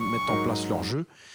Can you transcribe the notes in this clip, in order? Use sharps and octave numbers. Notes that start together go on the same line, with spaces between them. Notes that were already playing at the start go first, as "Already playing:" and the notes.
Already playing: A#1 A#2 F#3 C#6
G#2 F#3 D#4 A#4